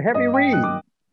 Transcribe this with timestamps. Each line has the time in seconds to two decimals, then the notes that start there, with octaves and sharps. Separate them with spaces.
0.14 G2 D#5
0.34 G5
0.52 D#3 F#3 A#3 F#6
0.63 D6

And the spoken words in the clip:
heavy read.